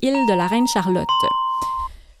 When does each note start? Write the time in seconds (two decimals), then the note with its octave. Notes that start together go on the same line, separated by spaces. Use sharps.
0.15 A#5
1.09 C6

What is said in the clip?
île de la Reine Charlotte.